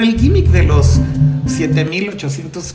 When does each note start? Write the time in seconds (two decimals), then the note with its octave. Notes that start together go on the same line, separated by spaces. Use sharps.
0.19 E1
0.44 E1
0.69 E1
0.95 D3 C4
1.20 D3
1.46 D3 C4
1.71 D3